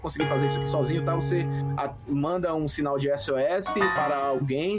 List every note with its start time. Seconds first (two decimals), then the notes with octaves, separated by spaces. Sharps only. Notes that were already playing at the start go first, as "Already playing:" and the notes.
0.20 C#3 G#4 A#4
3.66 D#4 F#5 C#6
3.81 F3 F#4 B5 D#6 A6 A#6
3.95 C#3
4.22 F4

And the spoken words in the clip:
conseguir fazer isso aqui sozinho, tá? Você a, manda um sinal de SOS para alguém,